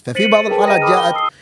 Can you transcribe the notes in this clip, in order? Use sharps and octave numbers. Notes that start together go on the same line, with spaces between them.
C5 A6 B6 C#7 D#7 F#7
G#4 A#4 B4 G5 A5
D#5 A#5 A#6 D#7
G5 A5 B5 D6 D#6 F6
G7
D#6 E6 C7